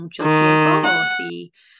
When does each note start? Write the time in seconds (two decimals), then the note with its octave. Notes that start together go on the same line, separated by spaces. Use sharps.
0.21 D#3
0.85 F#5